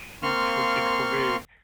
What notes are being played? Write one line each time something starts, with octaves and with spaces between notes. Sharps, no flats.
A#3 C4 F5 C6 C#6 F6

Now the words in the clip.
si je me suis trouvé